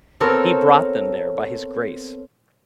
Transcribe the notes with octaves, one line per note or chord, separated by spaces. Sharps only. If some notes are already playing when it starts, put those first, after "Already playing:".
B3 C4 A4 A#4 C#5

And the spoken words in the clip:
he brought them there by his grace.